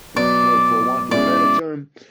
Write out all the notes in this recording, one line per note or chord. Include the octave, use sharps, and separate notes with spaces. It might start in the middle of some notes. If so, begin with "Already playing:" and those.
B2 F#3 B3 D5
B2 G#3 C#4 E4 D5